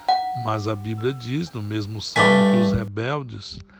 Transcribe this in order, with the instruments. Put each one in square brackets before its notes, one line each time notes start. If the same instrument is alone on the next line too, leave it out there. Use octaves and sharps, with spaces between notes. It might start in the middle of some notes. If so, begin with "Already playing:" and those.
[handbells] F#5
[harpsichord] G2 A3 G#5 [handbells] D6 B6